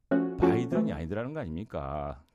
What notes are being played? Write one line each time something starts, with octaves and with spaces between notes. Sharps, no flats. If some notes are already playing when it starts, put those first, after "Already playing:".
F3 A3 C#4 F#4
F3 A3 C#4 F#4
C3 E3 A3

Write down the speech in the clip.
바이든이 아니더라는 거 아닙니까?